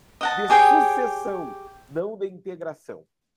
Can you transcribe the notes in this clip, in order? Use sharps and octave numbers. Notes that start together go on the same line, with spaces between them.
D#5 F#5 A5
G4 G#4 C#5 G5